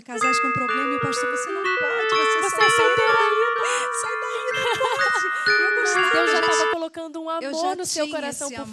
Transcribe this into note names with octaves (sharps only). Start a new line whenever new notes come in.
A4
A#4 D#6 G#6 C7 E7
A4 D6 F#6 A#6 D7 F7
B4
A#4
B4 E6 A6 C#7
B4
G4
F#4 F#6 B6 E7 G7
B4
A#4
A4
C#6 E6 A6 D7
A4 C#6 E6 A6 D7 F#7
A#4
B4
B4
A#4 D6 F6 A6
G#4
A4
A#4
A#4 B5 D#6 G6
B4
B4
A#4
A4 F6 A6 C7 D#7
G6 C7 E7 G7
D#6 F#6 A#6
G#4 F#6 A6 D7
G#4
G#4
G#4
F#4 D6 F6 G#6 C7 F7
A#4
A4
A4 B5 D#6 G#6 C#7